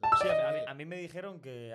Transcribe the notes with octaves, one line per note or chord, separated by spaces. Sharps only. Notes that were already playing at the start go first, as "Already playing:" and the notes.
A5
E6
D5
D#5